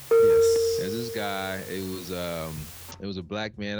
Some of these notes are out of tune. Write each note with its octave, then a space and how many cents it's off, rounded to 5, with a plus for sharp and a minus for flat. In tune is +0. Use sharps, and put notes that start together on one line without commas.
A#4 -35